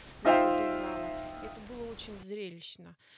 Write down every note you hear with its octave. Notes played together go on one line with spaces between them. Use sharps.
D#4 F4 C5 E5 F5 G5